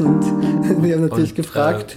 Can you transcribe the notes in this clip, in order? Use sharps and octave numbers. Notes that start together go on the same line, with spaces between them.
D#3 G3 A#3 D4
D#3 G3 A#3 D4